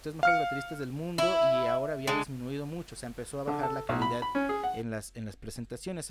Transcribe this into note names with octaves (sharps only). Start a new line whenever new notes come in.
F5 F6 C#7
E4
D3 G#3
D3
A4
B1
B5
B5
C#4
G#4
F#5